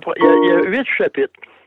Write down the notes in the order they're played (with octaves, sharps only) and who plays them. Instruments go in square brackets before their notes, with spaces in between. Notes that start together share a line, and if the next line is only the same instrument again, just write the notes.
[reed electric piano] D4 F4 A#4 A#5 C#6